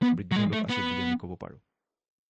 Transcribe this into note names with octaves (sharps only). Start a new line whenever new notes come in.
B3
F#3
G#3
A3
B3